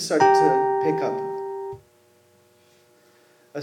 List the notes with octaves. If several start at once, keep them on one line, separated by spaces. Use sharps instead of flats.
G4 G5 A#5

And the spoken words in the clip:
started to pick up. A